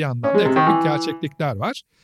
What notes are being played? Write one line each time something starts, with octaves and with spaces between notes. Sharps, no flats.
C#4
G#3
C3
D#3
E3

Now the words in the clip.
yandan da ekonomik gerçeklikler var.